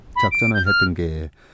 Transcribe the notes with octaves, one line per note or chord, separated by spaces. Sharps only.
B5
D7
G6
F6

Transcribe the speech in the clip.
작전을 했던 게